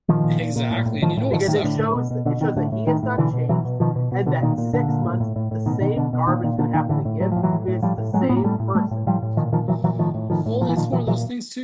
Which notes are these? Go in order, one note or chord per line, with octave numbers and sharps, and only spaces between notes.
A#2 D#3 F3
A#2
A#2
A#2
A2
A2
A2 D#3 F3
A2
A2 D#3 F3
A2 D#3
A2 D3
A2
B2
B2
B2 D3
B2 D#3
A2 D3
A2
A2 D#3
A2
B2 D3 E3
B2
B2 E3 F#3
B2
B2 D#3 F3
B2
B2
B2 D3
A#2 D#3
A#2
A#2 D3
A#2
A2
A2
A2
A2
B2 D#3
B2 D#3
B2 D3
B2
A#2 D#3
A#2 D#3
A#2 D3
A#2 D#3
A2 D3 E3
A2
A2 F#3
A2 F3
E3 F#3
A2
A2
A2 F3 G3
A2
A2 F#3 G#3
C4
A2 B3
A#3
A2 G3 A3
A2
A2 G3 A3
A2
A2 F3 G3
A2
A#2 D#3 F3
A#2 D#3 F3
A#2 E3 F#3
A#2 E3 F#3
A2 D#3 F3
A2
A2 D#3 F3
A2
A#2 F3
E3
A#2 D#3 F3
A#2 E3 F#3
A#2 E3 F#3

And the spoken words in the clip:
exactly. And you know because it shows it shows that he has not changed, and that in six months the same garbage is going to happen again because it's the same person. Well, it's one of those things too.